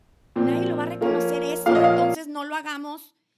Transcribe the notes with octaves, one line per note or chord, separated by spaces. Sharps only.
A#2 F3 C4
F3 A#3 C#4
A#2 F3 A#3 C#4 F5
D#5
F5